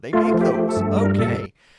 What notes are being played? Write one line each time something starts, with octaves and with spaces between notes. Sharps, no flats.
A3 F4
F3
G4
A3
A4
G2
G3 A#4
A#2 A4